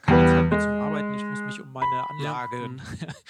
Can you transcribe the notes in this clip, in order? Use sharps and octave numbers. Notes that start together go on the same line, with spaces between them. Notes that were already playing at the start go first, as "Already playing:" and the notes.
E2 G3 B4
G#3
B5